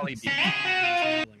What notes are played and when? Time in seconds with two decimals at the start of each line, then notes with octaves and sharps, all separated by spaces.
0.27 C#4
0.46 G#4
0.65 F#4
0.83 F4
1.02 D#4